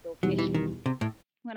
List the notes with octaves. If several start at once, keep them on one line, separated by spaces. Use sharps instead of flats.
E2 B2 F#3 G3 D#4 G4
E3
D#3
C3
A2